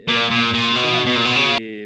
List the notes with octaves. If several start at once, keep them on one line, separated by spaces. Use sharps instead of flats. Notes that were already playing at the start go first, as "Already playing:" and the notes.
A#2
A#2
A#2
B2
B2
A#2
B2
C#3